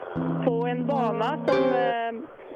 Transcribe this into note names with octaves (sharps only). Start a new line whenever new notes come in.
E3 C4
A#3
C#4 G4 C5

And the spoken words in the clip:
på en bana som eh,